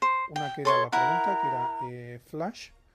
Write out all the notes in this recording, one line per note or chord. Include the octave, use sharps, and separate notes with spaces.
C5
G5
A4 C#5 C6 C#6
E4 A#4 F#5 A#5